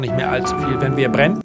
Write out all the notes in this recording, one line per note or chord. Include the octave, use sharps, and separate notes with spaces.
F#3 E5
F#5
F#3
D6
D3
E6
D3
A3